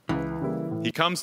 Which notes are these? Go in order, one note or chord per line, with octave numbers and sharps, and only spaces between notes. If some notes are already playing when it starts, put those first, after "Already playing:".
C#2 E3
C#3 G3 A#3 E4
A2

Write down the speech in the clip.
He comes